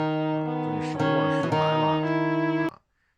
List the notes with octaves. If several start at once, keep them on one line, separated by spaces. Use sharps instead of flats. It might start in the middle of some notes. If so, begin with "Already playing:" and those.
Already playing: D#3 D#4
B3
D#3 C#4
E3
D#3 D#4
E4